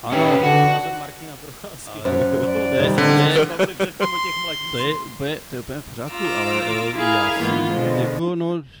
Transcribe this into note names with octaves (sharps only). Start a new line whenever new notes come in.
C#4 G4 B4
D3 F#4
F#2 C5
D5
C3 D#3 G3
D3 G#3 C4
C6
F4 A#5 D6 E6
E4 G#4 A#4 F5
G#2 E3 A#3 B3 F4
B2 D3 F3 G#3